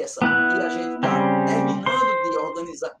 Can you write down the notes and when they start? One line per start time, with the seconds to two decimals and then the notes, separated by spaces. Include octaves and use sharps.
0.22 B3 E4 F#6
1.03 C#3 G3 C4 C#4
1.86 C5 C6